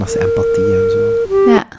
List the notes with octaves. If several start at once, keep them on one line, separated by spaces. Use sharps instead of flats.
A#4
G4